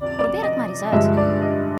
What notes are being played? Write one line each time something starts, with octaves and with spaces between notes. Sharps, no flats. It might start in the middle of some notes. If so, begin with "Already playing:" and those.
Already playing: F2 C3 D5
D5
D#5
G2 D3 F3 G#3 E5
D5
D#5